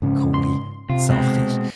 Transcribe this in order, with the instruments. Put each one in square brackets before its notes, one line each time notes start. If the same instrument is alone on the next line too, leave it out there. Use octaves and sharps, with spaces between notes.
[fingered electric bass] G#2 C#3 C#4
[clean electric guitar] C6
[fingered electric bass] C3 [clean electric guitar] F4
[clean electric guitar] B2 G#3 C4